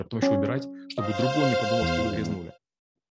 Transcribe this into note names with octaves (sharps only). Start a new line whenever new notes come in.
C#4
C5 D#5 F5
E2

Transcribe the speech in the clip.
а потом еще убирать, чтобы другой не подумал, что вы грязнули.